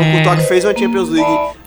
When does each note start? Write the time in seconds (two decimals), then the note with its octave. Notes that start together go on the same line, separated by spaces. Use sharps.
0.03 G#5
0.35 B4 C5 D#5
0.76 A#3
1.17 D5 E5 G#5 A5 B5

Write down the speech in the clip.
O É. Courtois que fez uma Champions League.